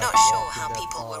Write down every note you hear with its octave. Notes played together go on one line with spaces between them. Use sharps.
A5 C#6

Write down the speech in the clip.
not sure how people far.